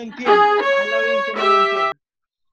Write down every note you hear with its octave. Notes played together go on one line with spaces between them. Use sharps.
G#4
C#5
G4 E5